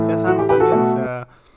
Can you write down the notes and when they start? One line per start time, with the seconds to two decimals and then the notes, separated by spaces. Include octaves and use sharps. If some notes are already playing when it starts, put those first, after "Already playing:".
Already playing: A2 E3 A3
0.27 F#4
0.39 G4
0.49 G4 B4
0.60 F#4 A4
0.72 B2 A3